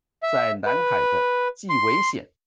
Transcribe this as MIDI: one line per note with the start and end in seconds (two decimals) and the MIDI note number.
0.23 0.52 76
0.66 1.48 71
1.70 2.09 84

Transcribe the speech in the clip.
在南海的既危险。